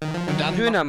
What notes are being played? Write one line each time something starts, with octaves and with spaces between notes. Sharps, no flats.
D#3
F3
D#3 F#3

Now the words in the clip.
Und dann, Dönermann.